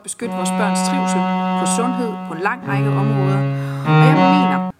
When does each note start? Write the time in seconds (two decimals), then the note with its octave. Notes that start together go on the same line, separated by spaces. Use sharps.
0.25 F#3
2.65 C#3
3.85 D#3
4.15 F#3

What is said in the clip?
beskytte vores børns trivsel på sundhed på en lang række områder, og jeg mener,